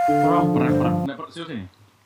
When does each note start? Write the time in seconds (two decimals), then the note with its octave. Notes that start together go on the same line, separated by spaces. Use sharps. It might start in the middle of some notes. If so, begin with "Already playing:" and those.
Already playing: F5
0.08 D3
0.23 D3
0.39 F3
0.54 D3
0.69 G2 C5
0.84 F3